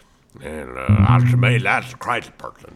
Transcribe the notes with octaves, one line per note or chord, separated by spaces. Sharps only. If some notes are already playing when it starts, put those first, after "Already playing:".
G#2
G2
B2